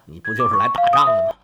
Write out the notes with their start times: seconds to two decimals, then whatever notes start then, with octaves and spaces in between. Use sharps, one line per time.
0.25 G#6
0.40 D6
0.53 C#6
0.78 F5
0.93 D#6
1.07 E5